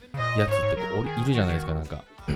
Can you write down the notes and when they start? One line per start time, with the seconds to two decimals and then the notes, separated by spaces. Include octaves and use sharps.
0.14 C#3
0.19 A#2 D#5
0.47 G#2 C#5
0.62 G#2
0.77 F#3 A#4
1.06 D#3 G#4
1.34 D#3 F#4
1.49 D#3